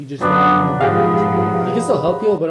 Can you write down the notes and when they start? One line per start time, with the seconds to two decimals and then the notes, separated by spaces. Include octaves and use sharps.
0.20 F#2 D3 F3 F#3 B3 D4
0.81 G#2 F3 G4 G#4 D#5 F5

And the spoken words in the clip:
you just are working for someone else. You can still help people, but